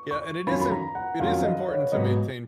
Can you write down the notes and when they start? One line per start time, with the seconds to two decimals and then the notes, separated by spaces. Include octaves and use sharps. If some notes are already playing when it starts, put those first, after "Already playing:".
Already playing: C#6
0.11 C#6
0.47 F2 D#3 F#3 C#4 F4 B5
0.61 B5
0.71 A#5
0.95 F#5
1.20 F2 D#3 F#3 C#4 F4 F5
1.44 D#5
1.68 C#5
1.92 G#2 F#3 B3 D#5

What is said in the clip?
Yeah, and it isn't. It is important to maintain